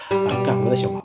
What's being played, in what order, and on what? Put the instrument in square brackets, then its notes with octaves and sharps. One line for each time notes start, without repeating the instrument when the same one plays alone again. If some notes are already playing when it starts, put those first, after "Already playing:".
[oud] G3
[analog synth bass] B2 [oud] G3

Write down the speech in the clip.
啊，干活的行吗？